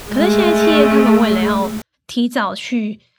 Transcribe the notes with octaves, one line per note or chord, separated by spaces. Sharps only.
G#3 A3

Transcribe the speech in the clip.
可是现在企业他们为了要提早去